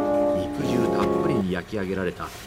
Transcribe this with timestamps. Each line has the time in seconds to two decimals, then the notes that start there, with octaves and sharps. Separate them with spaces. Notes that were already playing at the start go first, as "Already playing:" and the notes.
Already playing: A2 G#3 D4 F4 G#4
0.57 F#2 C#3 F3 G#3 C#4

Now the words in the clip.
肉汁たっぷりに焼き上げられた